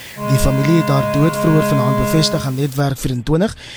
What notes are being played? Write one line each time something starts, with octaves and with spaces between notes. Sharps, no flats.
C#3 G#3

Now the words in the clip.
Die familie het haar dood vroeër vanaand bevestig aan Netwerk 24.